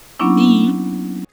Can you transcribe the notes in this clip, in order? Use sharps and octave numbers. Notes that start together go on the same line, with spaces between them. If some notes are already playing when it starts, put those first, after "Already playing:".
F#3 A#3 B3 C#4 D4 E4